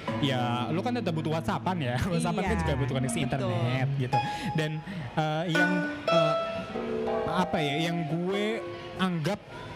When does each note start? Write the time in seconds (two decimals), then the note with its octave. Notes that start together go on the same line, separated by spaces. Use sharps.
0.08 A2 A#3 C#5 B5
2.11 E3
2.47 D#2
2.65 B2
2.93 A#3
3.47 B2
3.74 C#3
4.13 G#5
5.55 D4
6.08 E5
6.74 A#3 F#4 A4 B4
7.07 D#5 E5 G5 G#5
7.54 D4 F5
8.33 F4 C5 F#5 C#6